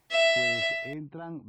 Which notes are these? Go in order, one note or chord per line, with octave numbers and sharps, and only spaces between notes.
E5